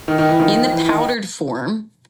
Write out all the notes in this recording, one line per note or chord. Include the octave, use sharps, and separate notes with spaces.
D#3
D#3
E3
D#3 F3
E3
D#3